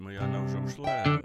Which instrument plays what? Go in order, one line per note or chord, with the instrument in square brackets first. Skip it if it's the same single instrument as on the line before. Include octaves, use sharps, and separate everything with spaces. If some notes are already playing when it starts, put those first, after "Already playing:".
[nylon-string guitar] G2 C3
E5 G5
[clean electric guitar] D3